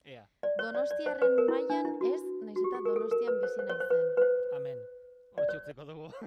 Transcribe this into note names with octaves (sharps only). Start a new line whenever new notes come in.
D5
C#5
D5
D5
C5
B4
A#4
E4
D4
E4
F#4
F#4
G4
G#4
A#4
A4
A#4
B4
C5
C5
C#5
C5
B4
B4
C5
D5
C#5